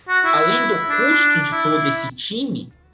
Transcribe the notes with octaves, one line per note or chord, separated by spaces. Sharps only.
F#4
E4
D4
E4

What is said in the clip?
Além do custo de todo esse time,